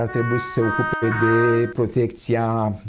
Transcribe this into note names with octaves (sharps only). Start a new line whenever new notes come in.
F#4
D#4
F#4
D#4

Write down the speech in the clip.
ar trebui să se ocupe de protecția